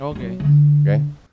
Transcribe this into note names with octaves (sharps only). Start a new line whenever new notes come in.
F#3 G3
D3